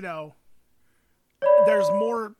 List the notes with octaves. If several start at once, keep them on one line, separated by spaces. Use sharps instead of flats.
C#5 D5 B5